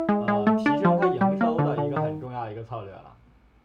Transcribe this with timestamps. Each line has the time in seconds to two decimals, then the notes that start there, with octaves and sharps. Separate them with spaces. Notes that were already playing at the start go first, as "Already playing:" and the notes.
Already playing: E4
0.09 G#3
0.28 G#3
0.47 A3
0.66 D4
0.85 F3
1.02 F#4
1.21 G3
1.41 A#3
1.59 D3
1.78 D3
1.96 D#3